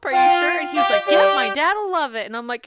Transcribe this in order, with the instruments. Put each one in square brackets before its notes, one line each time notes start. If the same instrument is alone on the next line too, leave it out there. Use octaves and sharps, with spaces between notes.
[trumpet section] F4 [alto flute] G5
[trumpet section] G4 [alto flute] F5
[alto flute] D#5
[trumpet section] G4 [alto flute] D5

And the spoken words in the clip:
Are you sure?" And he was like, "Yep, my dad'll love it." And I'm like,